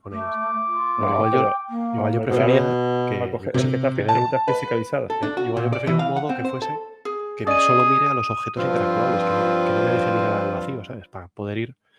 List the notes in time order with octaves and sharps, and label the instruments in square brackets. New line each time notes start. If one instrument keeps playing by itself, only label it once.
[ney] A3 [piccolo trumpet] D6
[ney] F4
G5
A#3
[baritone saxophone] B2
[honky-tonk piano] C3
A5
B4
[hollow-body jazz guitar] A4
D4
F#4
A#2
D5
E3
F5
F#5
C4
C5
A4
[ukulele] G#4
[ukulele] C#4 D5 D#5 [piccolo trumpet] G#4 [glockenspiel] D#6 D#7
[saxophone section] G2 F3 C4 F4 B4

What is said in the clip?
con ellas. No, igual yo, claro, prefería que, para yo coger- qué es sé, que está, fi- tener un, está fiscalizada. igual yo prefería un modo que fuese que solo mire a los objetos interactuables, que no, que no me deje mirar al vacío, ¿sabes? Para poder ir